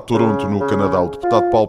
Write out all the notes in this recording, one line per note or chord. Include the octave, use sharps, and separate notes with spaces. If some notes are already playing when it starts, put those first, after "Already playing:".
C#3
C#3
F4